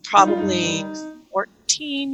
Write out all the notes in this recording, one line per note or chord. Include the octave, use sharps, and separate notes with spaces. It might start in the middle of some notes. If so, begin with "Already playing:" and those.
D#3 G3 D#4
F4
G2 D#4
D#3 G3